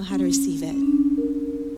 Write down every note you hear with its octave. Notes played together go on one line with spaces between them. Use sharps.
C#4
C#4
D4
A#4